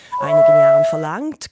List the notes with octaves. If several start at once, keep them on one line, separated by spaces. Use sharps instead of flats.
B5
C#5
E5